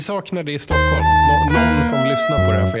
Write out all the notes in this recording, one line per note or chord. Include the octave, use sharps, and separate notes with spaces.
D#2 C5
A5
A#3 B4
E5
F#2 F#3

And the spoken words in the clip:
saknar det i Stockholm. Nå- någon som lyssnar på det här får